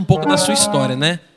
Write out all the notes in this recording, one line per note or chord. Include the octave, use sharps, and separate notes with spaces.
D#3
D4
F#3
C#4
G#3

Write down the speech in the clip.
um pouco da sua história, né?